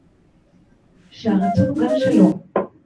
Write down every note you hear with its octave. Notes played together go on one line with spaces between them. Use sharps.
D#4
F5
C5
D#4
D#5
C5
D#4